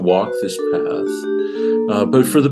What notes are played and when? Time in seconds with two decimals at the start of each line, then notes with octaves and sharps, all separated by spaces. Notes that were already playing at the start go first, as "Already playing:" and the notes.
0.09 F#4 C5
0.26 F#4 B4
0.42 F#4 A#4
0.59 D4 A4
0.71 A4
0.74 F4
0.91 D4 G4
1.06 A3 F#4
1.23 D4 G4
1.39 D4 G#4
1.55 A#3 A4
1.72 A#3
1.88 A#3
2.04 D#4
2.20 G3